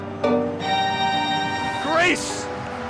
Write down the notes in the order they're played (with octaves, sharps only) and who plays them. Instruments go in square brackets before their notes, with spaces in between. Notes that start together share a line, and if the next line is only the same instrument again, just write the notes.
[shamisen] B3 A#4 D5
[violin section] G5 A#5 A#6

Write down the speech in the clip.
Greece.